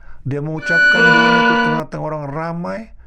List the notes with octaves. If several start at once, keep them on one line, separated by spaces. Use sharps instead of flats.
D5 F#6
A#3 B4